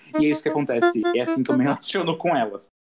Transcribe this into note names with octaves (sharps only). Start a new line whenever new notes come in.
D#4
D#4
D#4
F4
F4
E4
D4
C#4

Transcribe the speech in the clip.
E é isso que acontece, é assim que eu me relaciono com elas.